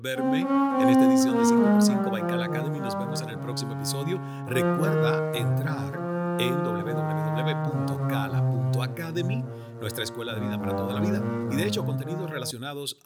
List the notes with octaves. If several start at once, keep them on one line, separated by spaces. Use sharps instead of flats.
C4
C#4
C4
A#3
G#3
G3
F3
D#3
G3
D#3
C#3
F3
D#3
C3
C#3
F3
D#3
C#3
C#3
C3
C3
A#2
C3
A#2
A#2
G#2
G2
G#2
A#2
G#2
C3
D#3